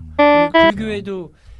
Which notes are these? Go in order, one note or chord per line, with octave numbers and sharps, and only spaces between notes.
D4
E4